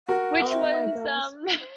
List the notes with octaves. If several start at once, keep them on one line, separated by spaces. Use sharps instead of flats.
F#4 A#4 F#5
E5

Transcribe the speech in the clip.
which oh was um,